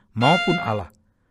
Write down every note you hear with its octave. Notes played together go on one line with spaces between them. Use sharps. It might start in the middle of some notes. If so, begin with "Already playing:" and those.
F5